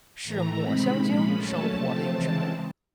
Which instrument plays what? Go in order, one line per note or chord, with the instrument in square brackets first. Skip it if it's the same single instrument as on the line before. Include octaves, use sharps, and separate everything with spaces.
[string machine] A2 E3 A3 A#5
C3 D#3 G#3 C4 B5
A#2 F3 G#3 C#4 B5
A#2 F#3 A3 C#4 A5
C3 F3 A3 C4
C#3 E3 G#3 C4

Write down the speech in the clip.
是抹香鲸生活的一个深度，